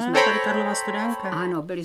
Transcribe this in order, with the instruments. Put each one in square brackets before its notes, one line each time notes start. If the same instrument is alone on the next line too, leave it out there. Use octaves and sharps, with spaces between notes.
[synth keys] A4 C5 C#5 G5 A#5 B5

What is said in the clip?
jsme, tady Karlova studánka. Ano, byli